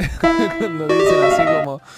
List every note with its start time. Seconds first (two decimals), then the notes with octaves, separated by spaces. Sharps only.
0.24 E4 E5
0.89 F#4 D5
1.00 G4
1.06 F#4 D#5
1.22 E5
1.31 F5
1.39 E5
1.47 D#5